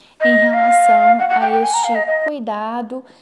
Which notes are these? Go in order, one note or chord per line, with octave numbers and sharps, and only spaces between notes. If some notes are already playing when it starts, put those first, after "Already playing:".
D#5
F5
F#5
F#5
G5
G5
G#5
A#5
F5
D#5
D#5